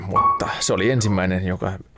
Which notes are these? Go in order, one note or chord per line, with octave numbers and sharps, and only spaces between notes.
C#6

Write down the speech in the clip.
mutta se oli ensimmäinen, joka,